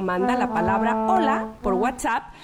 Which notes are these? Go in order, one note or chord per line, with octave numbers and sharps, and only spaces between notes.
B3
A3
B3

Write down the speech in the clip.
manda la palabra hola por WhatsApp